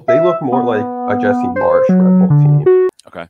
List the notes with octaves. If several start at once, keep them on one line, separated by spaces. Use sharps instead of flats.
E5
B3
C5
F#3
D3
F#4